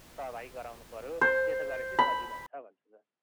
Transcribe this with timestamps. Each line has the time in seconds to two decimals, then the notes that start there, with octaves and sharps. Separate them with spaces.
1.21 C5
1.99 B5